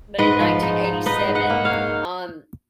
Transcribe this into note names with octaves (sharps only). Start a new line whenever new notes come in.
G#2 B4 D#5
F3
D#4
D#4
D#4 B4 D#5
G#2
D#5 F#5
A#3
C#5 F5
D#4